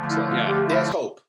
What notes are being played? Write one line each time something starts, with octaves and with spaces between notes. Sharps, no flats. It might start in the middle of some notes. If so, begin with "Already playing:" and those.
Already playing: D3 F3 A3
E4
F4
G4
E4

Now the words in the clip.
So yeah, there's hope.